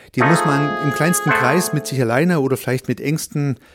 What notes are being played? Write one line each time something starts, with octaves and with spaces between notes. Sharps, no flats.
F3 A3 D#4 G#4
A3 C5 F#5